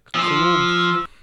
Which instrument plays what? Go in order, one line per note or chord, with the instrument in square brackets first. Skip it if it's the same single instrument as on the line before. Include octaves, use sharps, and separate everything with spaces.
[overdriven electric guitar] F3 [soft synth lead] E6